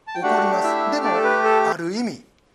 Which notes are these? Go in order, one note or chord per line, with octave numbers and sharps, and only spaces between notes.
A5
G5
A3 D4 F#4 G4 F#5
E4 E5
D4 D5
A4
B4
A4